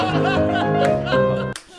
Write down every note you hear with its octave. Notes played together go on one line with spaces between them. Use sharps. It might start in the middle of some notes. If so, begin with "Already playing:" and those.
Already playing: G#2 C#5
D#3 G#3 C4
G#2 D#5
F5
D#3 G#3 C4 G#5
F5
C#5
C#2 D#5
C3 G3 C4 C5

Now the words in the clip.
ja.